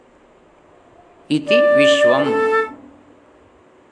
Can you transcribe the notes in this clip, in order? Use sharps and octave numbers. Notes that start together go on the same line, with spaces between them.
D5
A4